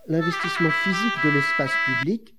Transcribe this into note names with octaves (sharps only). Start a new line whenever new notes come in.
A4
G4
E4
G4
E4
E4
G4
E4
E4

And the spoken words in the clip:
l'investissement physique de l'espace public,